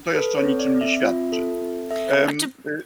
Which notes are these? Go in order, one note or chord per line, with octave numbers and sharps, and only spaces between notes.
A4 B4
C#5
C4
D5
C4
E5
F4
A4
C4
A4 E5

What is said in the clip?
to jeszcze o niczym nie świadczy. Czy- e,